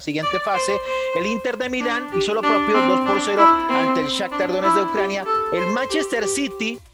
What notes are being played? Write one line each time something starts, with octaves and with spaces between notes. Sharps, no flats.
D5
C5
C5
D4
G4
D4
C4
D4
E4
C4
D4
E4
G4
A4
C5
G4
G4